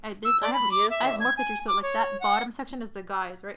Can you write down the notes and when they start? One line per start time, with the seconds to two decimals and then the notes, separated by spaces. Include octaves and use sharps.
0.25 E6
0.42 D5
0.54 B5
0.71 D6
0.90 E5
1.20 G#6
1.37 G#5
1.68 D6
1.82 C#5
2.20 F#5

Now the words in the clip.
I, there's, I have, beautiful. I have more pictures. So like that bottom section is the guys, right?